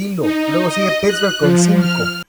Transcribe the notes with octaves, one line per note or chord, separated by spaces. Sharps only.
D#4
D#5
F#6
F3
F6